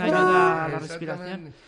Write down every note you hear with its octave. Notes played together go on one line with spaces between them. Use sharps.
A3
D#4
F#4